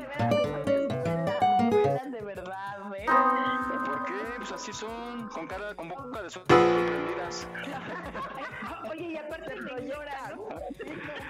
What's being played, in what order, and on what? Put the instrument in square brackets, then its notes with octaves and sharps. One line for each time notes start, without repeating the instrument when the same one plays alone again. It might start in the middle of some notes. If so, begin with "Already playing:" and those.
[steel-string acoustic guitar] A#2
D5
D3
C#4
C3
E3
D5
F#5
A#3
G#4
C#3
[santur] B3 C4 D#4
[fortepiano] A#1 F3 G#4 B4 F#5 E6